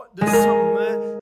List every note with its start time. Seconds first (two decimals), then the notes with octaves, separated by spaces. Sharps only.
0.21 G#3
0.27 G#4
0.33 A#4